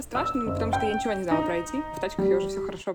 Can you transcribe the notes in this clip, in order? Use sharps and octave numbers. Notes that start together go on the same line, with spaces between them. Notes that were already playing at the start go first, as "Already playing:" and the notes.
E6
F#1
G5
D#4
G3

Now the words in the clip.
страшно, ну, потому что я ничего не знала про IT. В тачках я уже все хорошо